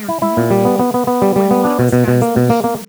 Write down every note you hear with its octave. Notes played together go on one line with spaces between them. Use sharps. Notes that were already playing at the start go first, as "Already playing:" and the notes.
E4
E4
A#2
G3
B3
B3
B3
B3
G3
G3
B3
D4
B2
B2
B2
A#3
B2
A#3
A#3